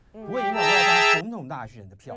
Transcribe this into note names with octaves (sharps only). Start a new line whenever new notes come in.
G4
G#4 E5 G5 A5 A#5 E6